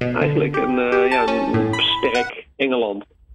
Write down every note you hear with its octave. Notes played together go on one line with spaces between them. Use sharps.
B2
D3
G4
G4
A5
C#4
A2
B5
F#5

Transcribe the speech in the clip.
Eigenlijk een, ja, sterk Engeland.